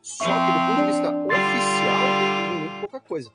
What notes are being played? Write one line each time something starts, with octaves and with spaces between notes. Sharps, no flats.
F3 C4 E5 C#6
D4 D5
D3 G3 F4 C6 A6 C7